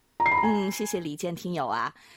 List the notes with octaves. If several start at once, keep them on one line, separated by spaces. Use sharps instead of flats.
A#5
C7
B5
A#5
G#5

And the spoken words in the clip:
嗯，谢谢李健听友啊。